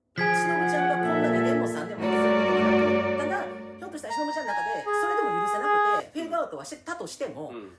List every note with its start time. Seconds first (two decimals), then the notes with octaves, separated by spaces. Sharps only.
0.18 F3 G#4 G#5 G#6 B6
0.60 F#5
1.03 A#2 A4 E5
1.97 G2 A3 F#4 A#4 C#5 D5
4.10 A#5
4.48 G#5
4.86 G#4
5.63 G#4